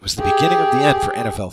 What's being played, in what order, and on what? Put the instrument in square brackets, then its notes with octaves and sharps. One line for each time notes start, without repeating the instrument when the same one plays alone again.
[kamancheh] G4 G#4